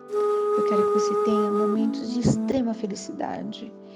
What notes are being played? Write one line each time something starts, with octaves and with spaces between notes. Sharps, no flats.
G#4
C#4
B3
G#3
A3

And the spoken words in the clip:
Eu quero que você tenha momentos de extrema felicidade